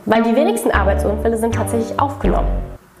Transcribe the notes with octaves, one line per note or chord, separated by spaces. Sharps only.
A#3
D2
G2
F#1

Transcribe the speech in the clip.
Weil die wenigsten Arbeitsunfälle sind tatsächlich aufgenommen.